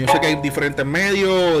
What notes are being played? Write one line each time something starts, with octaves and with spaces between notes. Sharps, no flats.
C#3 C#5 G#5 A5